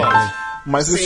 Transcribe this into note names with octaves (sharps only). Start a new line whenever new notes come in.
A5 C6 E6 G6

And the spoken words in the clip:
horas. Mas eles Sim.